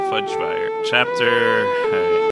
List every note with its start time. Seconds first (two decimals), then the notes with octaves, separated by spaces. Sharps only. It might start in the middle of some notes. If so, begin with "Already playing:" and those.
Already playing: G4
0.29 A4
1.06 B4
1.84 A4